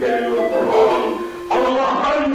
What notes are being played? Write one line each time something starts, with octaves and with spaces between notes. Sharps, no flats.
F5
E5
C5
A4
F4